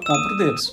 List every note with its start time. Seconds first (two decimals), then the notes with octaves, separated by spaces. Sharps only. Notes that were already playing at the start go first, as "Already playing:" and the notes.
0.02 E7
0.06 E6
0.10 D#6
0.14 D#7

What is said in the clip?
compro deles.